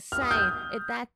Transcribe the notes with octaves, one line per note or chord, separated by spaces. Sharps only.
F6
D#6
G6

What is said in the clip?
saying, if that